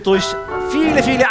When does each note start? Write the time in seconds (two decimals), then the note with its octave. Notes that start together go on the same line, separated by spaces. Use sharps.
0.13 G4 E5 B5 F#6
0.48 D4 F#4 A4 C#6 F6
0.83 D2 G2 B2 G#3 A#3 C#4 F4